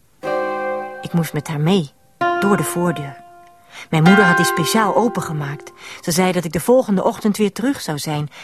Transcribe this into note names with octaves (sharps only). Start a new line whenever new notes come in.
G#2 F#4 C5 D5 G5
F4
F4 G4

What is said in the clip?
Ik moest met haar mee, door de voordeur. Mijn moeder had die speciaal opengemaakt. Ze zei dat ik de volgende ochtend weer terug zou zijn...